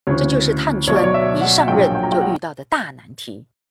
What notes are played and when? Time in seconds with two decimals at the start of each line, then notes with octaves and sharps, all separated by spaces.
0.07 D2 C#3 E3 C#5
0.87 B1 B2 F#3 C#5
0.96 D5
1.04 C#5
1.14 E5
1.41 F#5
1.68 A#1 A#2 F#3 G5
1.95 G5
2.03 A#5
2.12 G5
2.21 F#5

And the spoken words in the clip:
这就是探春一上任就遇到的大难题，